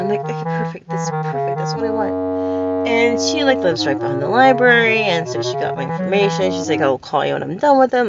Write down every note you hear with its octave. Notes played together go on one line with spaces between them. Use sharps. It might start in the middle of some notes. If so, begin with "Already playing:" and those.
Already playing: C#3
D#3
E3
E3
E3
D#3
D#3
C#3
D#3
F#2
A#2
G#2
A#2
B2
C#3
E3
B2
C#3
B2
A#2
B2
C#3
E3
E3
F#3
F#3
E3
F#2
G#2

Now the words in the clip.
I'm like, okay, perfect. That's perfect. That's what I want. And she like lives right behind the library, and so she got my information. She's like, I'll call you when I'm done with them.